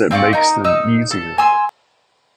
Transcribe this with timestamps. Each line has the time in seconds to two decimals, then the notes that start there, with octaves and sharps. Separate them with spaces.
0.11 C4 F4 D5 C#6
0.33 D#4 A#4
0.64 D#4 E6
1.11 A4
1.38 G#5 C6 E6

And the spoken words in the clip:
it makes them easier